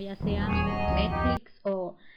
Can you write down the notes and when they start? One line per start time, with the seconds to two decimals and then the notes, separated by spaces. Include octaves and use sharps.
0.20 D#1 E2 G3
0.33 F2 F3
0.48 G#4 C#5 G#5
0.65 F#3 D#5
0.88 C#2 F3
1.11 F2 D#4 G4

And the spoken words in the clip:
Ya sea Netflix o